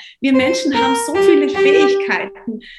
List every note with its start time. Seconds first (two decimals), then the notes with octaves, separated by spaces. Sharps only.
0.34 C5
0.75 A#4
1.15 G4
1.56 G4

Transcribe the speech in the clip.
Wir Menschen haben so viele Fähigkeiten.